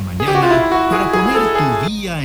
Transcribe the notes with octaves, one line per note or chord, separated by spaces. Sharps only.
G#4
G4
F#4
F4
E4
F#4
G#4
G#4
G#4
A4
G#4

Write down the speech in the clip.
mañana para poner tu día